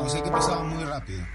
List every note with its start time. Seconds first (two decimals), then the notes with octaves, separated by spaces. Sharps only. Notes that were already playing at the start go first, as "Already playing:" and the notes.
Already playing: D3
0.32 E3 A#3